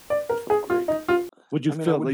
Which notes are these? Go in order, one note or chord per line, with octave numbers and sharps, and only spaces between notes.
D5
A#4
G#4
F4
D#4
F4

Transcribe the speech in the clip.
I'd feel great. Would you I mean, I feel would like?